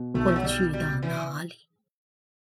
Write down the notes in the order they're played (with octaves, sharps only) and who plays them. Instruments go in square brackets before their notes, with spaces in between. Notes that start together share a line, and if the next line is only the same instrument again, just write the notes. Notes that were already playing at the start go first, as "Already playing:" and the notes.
Already playing: [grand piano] B2
[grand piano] B1 [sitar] A3
[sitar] E3
F#3
[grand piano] B1 [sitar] G3
[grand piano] B2 [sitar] G3
[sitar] E3 [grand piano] B3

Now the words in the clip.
会去到哪里？